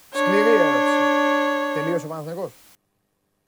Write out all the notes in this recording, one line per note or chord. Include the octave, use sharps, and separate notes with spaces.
D4 C#5